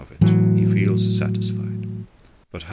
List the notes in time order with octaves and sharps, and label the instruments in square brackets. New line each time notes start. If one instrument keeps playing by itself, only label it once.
[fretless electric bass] A2 E3 F#3